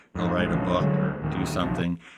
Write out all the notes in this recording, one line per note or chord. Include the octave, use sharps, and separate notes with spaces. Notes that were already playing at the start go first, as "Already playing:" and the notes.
F2 G#2
A1 G#3
A#1 C#3 F3
D3 F#3 G#3
D1 D#3
B1 C3 F3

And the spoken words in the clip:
he'll write a book or do something